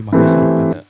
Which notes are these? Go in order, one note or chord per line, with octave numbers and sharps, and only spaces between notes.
E3 A3 C4 G4